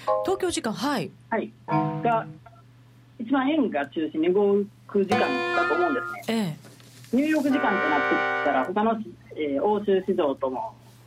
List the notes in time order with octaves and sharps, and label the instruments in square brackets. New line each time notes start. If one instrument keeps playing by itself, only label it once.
[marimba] C5 D#5 G#5 C6 C#6
[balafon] D3 D#3 G#3 D#4 F#5
[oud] B3 [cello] F4
[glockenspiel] D#6 F6
[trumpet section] C4 G4 A#4 D5 F#5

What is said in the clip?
東京時間、はい。はい。が、一番円が中心に動く時間だと思うんですね。ええ。ニューヨーク時間ってなってきたら、他の、えー、欧州市場とも、